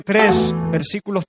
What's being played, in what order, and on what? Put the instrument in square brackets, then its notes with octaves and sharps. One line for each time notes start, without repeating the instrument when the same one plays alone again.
[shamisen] A4
[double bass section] E2 E3 A3 [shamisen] F#4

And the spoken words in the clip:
3, versículos